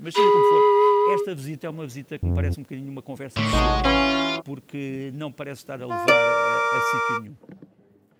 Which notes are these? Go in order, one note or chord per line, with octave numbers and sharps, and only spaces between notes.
G#4 B5
F2
A2 D3 D#3 A3 C#5 B6
A1 C3 G#3 D#4 F#4 A5
E3 C#4 F4
F5
F4
A#4 D5 D6